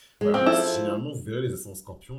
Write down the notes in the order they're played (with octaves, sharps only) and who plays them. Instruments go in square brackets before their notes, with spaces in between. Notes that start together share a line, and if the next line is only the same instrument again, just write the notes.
[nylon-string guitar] G#3
[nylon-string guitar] F3 [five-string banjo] C4
[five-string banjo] E4 A4